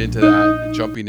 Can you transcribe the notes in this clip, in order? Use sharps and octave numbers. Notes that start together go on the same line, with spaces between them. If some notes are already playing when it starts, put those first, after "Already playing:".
Already playing: A#1
D#4